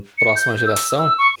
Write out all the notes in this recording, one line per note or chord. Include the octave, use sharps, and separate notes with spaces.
C#7
G6
E6
E6
C#6